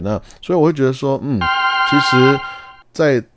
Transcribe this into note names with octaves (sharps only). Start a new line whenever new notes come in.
G5 C6 F6